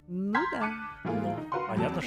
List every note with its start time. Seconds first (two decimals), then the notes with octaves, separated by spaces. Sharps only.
0.35 A#5 C6 F6 G6 G#6 B6
0.61 A5 D6 F#6 C#7 D#7
1.05 E3 A3 A#3 F4 G#4
1.38 D#4
1.52 F#4 A#4 B4 F5 F#5 C6
1.77 E2 F#3 A5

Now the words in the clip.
Ну да. Но Да, понятно, да.